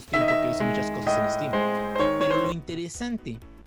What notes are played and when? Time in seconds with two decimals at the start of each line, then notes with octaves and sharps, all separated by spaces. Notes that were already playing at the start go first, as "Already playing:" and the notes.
0.13 D#3 E5
0.21 D#5
0.28 E5
0.60 G#3
1.06 A2 D#5
1.53 G#3 C5
1.96 C5
1.99 D#3 C#5
2.21 C#5
2.31 C5